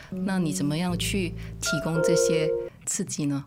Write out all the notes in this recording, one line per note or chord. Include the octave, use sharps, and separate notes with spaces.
F#3
A1
E5 F6
F4 A#4 C5